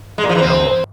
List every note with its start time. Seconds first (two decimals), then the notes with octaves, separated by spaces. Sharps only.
0.18 G#3
0.24 A#2
0.29 F3
0.35 E3
0.41 C4